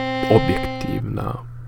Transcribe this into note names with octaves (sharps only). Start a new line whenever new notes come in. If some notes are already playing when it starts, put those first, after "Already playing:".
Already playing: C4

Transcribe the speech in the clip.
objektivna,